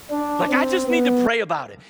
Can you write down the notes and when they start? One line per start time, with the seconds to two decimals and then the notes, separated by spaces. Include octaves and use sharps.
0.10 D4
0.49 C4
0.88 B3